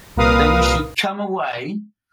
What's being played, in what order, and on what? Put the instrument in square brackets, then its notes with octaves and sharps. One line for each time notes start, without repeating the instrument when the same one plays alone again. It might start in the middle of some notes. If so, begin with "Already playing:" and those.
[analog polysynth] C2 A#2 A#4 B4 F5 D#6